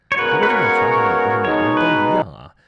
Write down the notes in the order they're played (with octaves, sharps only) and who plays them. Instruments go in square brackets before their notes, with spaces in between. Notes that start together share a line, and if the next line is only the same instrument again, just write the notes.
[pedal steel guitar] C#5
[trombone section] C#3 G#3 B3 F#4 A#4 [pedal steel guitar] B4
[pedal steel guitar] B4
C#5
[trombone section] B2 G#3 D#4 [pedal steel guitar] C#5
[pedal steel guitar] B4